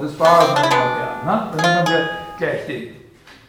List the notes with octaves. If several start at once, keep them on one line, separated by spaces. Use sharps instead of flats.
B3
C4
D4
E4
B2 G#3 B3 D4
G#4
F4
G#4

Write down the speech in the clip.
Das brauchen wir nicht mehr. Ne? Dann nehmen wir gleich die,